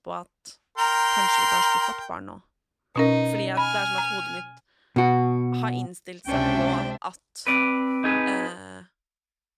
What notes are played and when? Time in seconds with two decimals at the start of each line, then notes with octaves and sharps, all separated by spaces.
0.78 A#4 G5 A#5 C6
2.96 B2 C#4 D#4 A#4
3.57 G#5 B5 F6
3.98 A#5
4.96 B2 F#4
6.28 C#2 C3 C#4 D4 C5 E5 G5
7.47 C4 B4 D5
8.04 D#4 G#4 B4